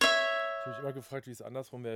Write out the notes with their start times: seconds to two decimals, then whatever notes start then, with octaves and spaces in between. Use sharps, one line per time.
0.01 C#5 E5